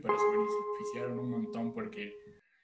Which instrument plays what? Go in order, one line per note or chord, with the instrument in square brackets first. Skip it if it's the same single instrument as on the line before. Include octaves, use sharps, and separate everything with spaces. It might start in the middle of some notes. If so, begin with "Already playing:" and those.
[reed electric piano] G#4 C6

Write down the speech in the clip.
pero se beneficiaron un montón porque